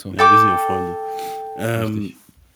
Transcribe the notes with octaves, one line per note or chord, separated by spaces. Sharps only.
A4 G5 D6